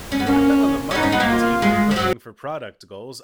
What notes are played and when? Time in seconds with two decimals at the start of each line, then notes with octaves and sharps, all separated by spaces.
0.12 C#4
0.20 B3
0.27 A#3 C#4
0.91 C#4
0.94 B3 D#4
1.03 C#4
1.12 B3
1.20 A#3
1.29 F4
1.62 G#3
1.91 F3
1.96 F#3